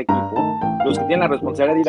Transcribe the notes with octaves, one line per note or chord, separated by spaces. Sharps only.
G2 A#5
D#3 A3 D#4 A5
A1 G5
F5
G2 D#3 G3 A#3
G5
A1
G2 D#3 G3 A#3
A5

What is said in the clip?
equipo, los que tienen la responsabilidad de ir